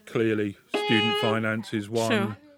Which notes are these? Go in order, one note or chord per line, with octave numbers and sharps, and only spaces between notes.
G#4